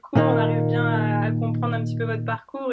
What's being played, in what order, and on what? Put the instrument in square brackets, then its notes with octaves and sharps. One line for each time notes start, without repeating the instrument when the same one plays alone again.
[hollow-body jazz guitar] A#2 D#3 A#3 D#4